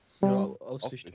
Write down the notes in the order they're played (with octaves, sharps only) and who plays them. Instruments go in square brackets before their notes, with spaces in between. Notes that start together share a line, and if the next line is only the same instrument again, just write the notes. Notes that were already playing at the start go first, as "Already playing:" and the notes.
[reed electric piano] G3